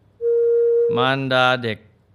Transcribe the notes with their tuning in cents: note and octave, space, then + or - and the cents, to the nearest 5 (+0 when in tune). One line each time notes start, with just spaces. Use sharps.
A#4 +10